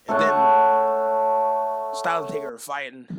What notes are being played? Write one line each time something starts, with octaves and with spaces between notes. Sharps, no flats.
A3 C#5 F#5